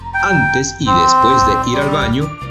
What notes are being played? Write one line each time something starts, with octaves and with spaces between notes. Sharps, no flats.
G5
C4
G3